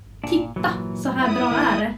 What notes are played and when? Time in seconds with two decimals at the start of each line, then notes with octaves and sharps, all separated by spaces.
0.24 A#2 D4
0.56 A#2 E3 F#3
1.18 F#2 E4 D#6
1.51 D#3 A#3